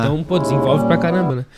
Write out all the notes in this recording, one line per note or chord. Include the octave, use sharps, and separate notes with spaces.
D#2 C#3 G#3 C#4 E4
A#2 G3 C#4
G3 B3 E4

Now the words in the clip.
Então, pô, desenvolve pra caramba, né?